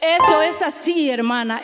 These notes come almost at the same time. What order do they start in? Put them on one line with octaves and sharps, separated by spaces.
C6 A5 G#4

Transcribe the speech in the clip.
Eso es así, hermana.